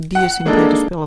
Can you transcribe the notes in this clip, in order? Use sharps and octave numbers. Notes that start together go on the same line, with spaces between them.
F#5
G#3 A#3 D4 D#4 A4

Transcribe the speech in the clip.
dias inteiros pela